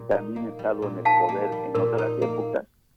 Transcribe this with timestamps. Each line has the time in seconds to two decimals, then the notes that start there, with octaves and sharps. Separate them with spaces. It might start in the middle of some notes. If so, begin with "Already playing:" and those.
Already playing: A#2 G3
0.13 D#4
0.36 A#3
0.59 G3
0.82 A#2
1.05 D#4 F5 A5
1.29 A#3
1.52 G3
1.75 A#2 A#4
1.98 D#4
2.22 A#3